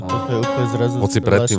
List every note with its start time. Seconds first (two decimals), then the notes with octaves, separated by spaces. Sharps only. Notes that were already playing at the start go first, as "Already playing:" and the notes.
Already playing: F#2 D#3 F#3
0.09 C4 C5
0.43 C#4 C#5